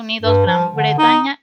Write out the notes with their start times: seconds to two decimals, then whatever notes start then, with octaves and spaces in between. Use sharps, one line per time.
0.22 G2
0.47 F3
0.75 D3
0.98 D#4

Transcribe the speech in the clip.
Unidos, Gran Bretaña